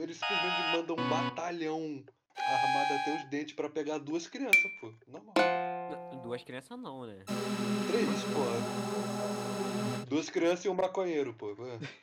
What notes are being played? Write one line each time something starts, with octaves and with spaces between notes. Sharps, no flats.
D#5 F5 F#5 G#5 A#5 D#6
B2 B3 C#4
G5 G#5
D7
F3 F#5
B2 G3 G#3 E6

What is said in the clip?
Eles simplesmente mandam um batalhão armado até os dentes pra pegar duas crianças, pô. Normal. Duas crianças não, né? Três, Mas- porra. É, tem- Duas crianças e um maconheiro, pô.